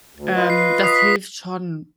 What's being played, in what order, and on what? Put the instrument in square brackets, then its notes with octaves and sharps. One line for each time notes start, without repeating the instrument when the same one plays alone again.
[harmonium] D2
F4 B4 D#5
[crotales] C7
D#6 B6 C7
B6